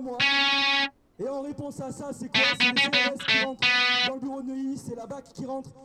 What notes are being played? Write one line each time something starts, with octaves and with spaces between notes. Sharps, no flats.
C#4
A3
B3
B3
C#4
B3
A3
B3